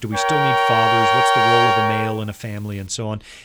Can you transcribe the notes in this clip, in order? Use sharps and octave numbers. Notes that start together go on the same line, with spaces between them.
A#4 C#5 G5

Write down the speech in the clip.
Do we still need fathers? What's the role of a male in a family, and so on.